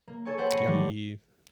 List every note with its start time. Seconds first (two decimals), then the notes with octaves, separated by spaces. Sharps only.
0.07 A#3
0.25 A4 C#5 G#5 C#6
0.37 A4 B4 C5 F#5 G5
0.50 B5 C#6 A#6 C7 C#7 D#7
0.67 D#3 E3 F#3 G3 A3 A#3